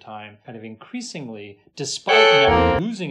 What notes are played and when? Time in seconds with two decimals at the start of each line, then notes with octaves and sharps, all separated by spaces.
2.09 G#4 A4 C#5 F#5 G5
2.48 E2 A#3 C4